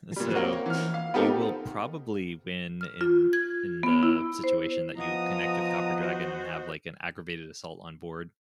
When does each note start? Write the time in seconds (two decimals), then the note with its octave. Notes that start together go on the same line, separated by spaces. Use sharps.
0.16 A#2 G3
0.35 A#3 C4 F#4 A#4 C#5
0.66 E3 F6
0.94 F5
1.14 B3 C4 D#4 G4 A4 A#4
2.81 F6
3.01 F4
3.33 G#6
3.83 B3
4.03 E4
4.44 C5
4.97 F3 B3 D#5 F#5 A#5 D#6
5.99 F#4 C5